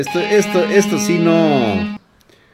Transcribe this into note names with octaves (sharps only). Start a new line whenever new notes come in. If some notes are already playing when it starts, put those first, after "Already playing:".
G#3 G#5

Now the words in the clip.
Esto, esto, esto sí no.